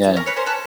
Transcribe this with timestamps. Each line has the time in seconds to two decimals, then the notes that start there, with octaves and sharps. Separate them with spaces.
0.16 C#4 A#4
0.26 B4 C#5
0.36 C#4 A#4 C5
0.46 A4 B4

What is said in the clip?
Yani.